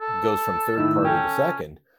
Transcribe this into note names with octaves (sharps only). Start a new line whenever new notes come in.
A4
A2 D#3 E6
C#4 A4 G5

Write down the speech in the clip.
goes from third party to second,